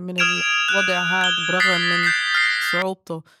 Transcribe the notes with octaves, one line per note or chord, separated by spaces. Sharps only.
D#6 F6 G#6 D7 E7 F7
F#6
G#6 G7
D#6 A6 B6 C7
G6 A6 B6 C7
F6 A#6 C7